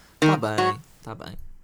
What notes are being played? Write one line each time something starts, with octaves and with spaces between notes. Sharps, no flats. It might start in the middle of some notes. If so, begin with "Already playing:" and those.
D#3 D#4
F#3 F#4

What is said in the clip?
Tá bem, tá bem.